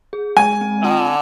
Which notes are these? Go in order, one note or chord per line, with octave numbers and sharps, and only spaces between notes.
G#4
G#3 G#5
C4
F4